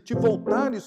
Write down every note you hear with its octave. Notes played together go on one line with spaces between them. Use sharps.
C3 F3 A3 C4
A3 C4 D#4 G#4 C5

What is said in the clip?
te voltares